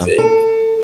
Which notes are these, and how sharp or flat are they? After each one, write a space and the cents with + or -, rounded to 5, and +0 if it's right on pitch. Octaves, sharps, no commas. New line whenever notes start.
A4 +30